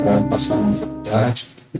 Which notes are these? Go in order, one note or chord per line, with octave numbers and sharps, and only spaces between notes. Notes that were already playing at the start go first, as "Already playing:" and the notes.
Already playing: C#2 C3 D#3 D4
D#4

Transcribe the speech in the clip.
passar na faculdade.